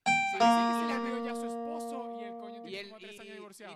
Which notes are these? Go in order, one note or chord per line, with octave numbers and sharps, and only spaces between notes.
G5
A#3